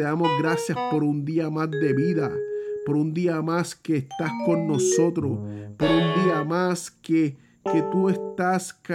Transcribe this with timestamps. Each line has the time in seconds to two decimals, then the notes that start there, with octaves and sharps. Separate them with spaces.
0.24 B4
0.45 A#4
0.76 B3
1.73 G#4
4.11 G5
4.26 A#3
4.39 D5
4.52 G#3
4.74 F#4
4.92 A#4
5.21 G#2
5.81 D#1 E2 A3 C#5
5.99 E3
7.66 G3 A4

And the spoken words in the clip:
damos gracias por un día más de vida, por un día más que estás con nosotros, por un día más que, que tú estás